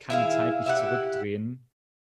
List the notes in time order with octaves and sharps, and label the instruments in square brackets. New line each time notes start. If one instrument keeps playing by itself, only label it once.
[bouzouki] E4 G#4 F5
E4 G4 F#5